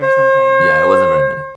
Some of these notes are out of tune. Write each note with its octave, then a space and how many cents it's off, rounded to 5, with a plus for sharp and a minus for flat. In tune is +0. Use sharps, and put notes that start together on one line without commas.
C5 +40